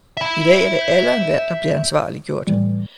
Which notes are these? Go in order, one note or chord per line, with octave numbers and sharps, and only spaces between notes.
E5 B5
G6
A2 E3 G3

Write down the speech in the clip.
I dag er det alle og enhver, der bliver ansvarliggjort.